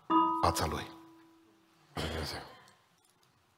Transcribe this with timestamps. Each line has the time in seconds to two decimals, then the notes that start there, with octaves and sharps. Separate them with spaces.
0.10 E4 B5 D#6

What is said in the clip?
în fața Lui. Dumnezeu.